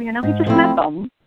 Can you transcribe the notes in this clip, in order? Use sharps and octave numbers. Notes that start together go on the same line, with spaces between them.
G#2
F3 A3 C4 E4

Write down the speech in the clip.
You know, he just met them,